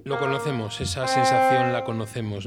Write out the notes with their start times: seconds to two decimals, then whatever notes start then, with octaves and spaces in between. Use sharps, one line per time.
0.12 A#3
1.03 C4